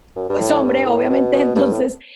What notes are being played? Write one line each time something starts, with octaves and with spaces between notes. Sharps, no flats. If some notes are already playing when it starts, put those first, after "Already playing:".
F#2
G2
A2
G2
A2
B2
B2
G2
A2